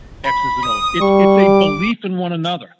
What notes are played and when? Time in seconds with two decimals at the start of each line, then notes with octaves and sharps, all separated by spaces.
0.24 B5
0.63 D#6
1.01 G3 C#6
1.40 D6